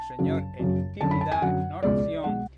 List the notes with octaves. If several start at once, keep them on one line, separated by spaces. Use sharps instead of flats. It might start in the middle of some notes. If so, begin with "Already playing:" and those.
Already playing: A5
F#2 C#3 F#3
F#2 C#3 F#3
F#2 D3 F#3 A5
B5
A5
G#5
F#2 D3 F#3 F#5
C#2 B2 G#3 D5
B2 G#3 F#5